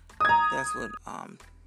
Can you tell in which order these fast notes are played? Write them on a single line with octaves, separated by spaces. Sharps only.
D#6 G#6 A#5